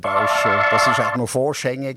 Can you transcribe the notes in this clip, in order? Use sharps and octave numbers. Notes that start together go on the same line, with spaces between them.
D5 E5 F5 A5 C6 C#6